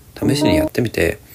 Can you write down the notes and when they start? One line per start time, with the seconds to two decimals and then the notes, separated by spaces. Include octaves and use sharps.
0.22 D3
0.41 D#4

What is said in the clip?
試しにやってみて